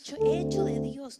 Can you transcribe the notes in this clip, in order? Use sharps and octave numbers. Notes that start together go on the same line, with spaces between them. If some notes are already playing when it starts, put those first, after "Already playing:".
D2 D3 A3 C4 A4
G4